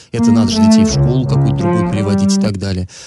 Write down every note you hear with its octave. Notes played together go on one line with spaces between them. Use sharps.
A#3
A3
C#2
C#2
F3
G3